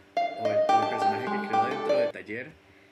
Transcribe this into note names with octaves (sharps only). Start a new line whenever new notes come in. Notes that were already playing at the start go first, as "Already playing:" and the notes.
F5
D#5
G4
A5
G4
G#3
G4
A4
D5